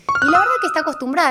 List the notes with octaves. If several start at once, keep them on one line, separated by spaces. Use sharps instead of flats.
C#6
F6
F#6
D#6
E6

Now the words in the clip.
y la verdad que está acostumbrada.